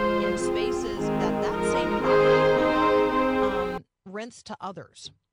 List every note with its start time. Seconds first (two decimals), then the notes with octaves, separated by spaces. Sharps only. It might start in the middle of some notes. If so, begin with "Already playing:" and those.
Already playing: F3 G#3 F4 C5
0.40 C4 F4 G#4
0.94 D#3 G#3 C4 G#4
1.48 F3 G#3 D#4 A#4
2.02 D#3 C4 G#4 C5
2.56 C4 D#4 G#4 C5
3.10 C4 G#4 C5